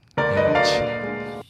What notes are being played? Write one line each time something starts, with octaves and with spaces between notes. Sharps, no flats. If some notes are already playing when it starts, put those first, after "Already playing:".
D2 A#4 D5
B4 D#5
D3 F#3 D4
D5 F5
A#2
G#3 D4